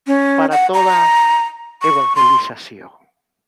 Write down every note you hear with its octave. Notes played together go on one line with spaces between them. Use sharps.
C#4
F#5
A#5
C#6
C6